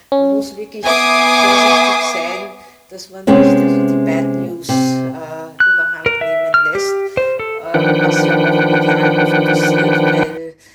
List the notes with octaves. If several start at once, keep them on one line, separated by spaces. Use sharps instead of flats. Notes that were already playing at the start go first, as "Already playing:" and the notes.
C#4
B3 E5 G#5 D6 D#6 C7
C3 G#3 B3 C#4
C3
F#6
A#4
E5
F6
G4
C5
A4
D#3 F3 D4 B4 F#5 G5